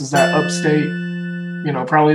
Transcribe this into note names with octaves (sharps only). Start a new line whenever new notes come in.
F3 F#6 A6 E7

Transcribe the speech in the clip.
is that Upstate, you know, probably